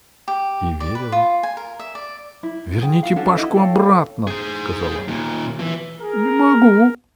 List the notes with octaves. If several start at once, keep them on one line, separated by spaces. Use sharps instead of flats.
G4
D5
B4
F4
G#5
A#4
E5
D5
E4
G#4 G5
F4 F5
C#4 D4 F#4 A4
E4 B4 D#5 E5
A4 C#5 F5 G5
G#4 C5
D#2 A#2
E3
G#4 A#4